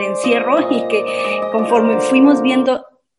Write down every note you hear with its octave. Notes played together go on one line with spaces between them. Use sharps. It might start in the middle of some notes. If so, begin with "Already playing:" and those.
Already playing: G#3 C5 D5
F3 D#5
A#2 D#5
D#5
F3 D5
D#5
D5
G#3 D#5
D#5
F3 D5
C5
A#4
D3
F3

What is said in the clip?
encierro y que conforme fuimos viendo